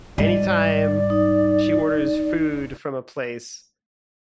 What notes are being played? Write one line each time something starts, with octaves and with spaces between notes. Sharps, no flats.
G#2 G3 D5 D#5
D#4